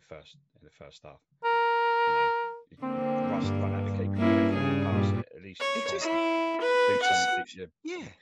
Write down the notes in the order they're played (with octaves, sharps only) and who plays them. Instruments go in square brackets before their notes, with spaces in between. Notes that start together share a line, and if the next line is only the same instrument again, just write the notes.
[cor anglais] A#4
[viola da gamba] D3 A#3 [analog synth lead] C4
[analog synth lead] G2
[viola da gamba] A#3 C#4 E4
C#3 G#4
A#2 G3
[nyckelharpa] C#5
E4
B4
F#5